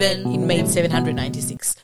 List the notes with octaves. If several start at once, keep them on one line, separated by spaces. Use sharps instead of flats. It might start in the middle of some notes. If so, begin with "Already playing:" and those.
Already playing: B2 B3
B2
D3
E3
G3
A2 A3
B2 B3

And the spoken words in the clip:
then- it made then- 796